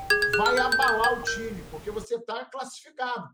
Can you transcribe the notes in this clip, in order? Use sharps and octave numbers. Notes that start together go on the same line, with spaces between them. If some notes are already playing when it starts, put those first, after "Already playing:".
Already playing: G5
G#4 G#6
G#6
G#4 F#6
F6
A#4 G6
G6
A#4 G#6
G6
A#4 G#6
A#4 G6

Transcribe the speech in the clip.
vai abalar o time, porque você está classificado.